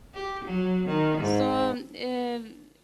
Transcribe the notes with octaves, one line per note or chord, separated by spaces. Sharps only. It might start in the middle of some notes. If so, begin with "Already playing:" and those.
G4
F#3
D#3
G#2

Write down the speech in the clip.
Så, eh,